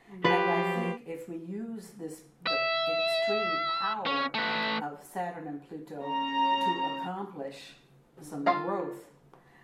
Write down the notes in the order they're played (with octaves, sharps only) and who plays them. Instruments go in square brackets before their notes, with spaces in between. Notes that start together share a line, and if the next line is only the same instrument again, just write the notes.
[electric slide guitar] F3 F#3 F4 [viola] G4 [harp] B4
[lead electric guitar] E5
C#4
A3 B4
[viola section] C#4 A#5
[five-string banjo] F4 A4 F5 A#5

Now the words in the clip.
And I think if we use this the extreme power of Saturn and Pluto to accomplish some growth,